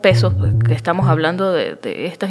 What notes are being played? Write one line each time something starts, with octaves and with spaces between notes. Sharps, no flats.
A#2
A2
F#2
G2
G#2
A2
A#2
C3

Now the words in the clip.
peso que estamos hablando de, estos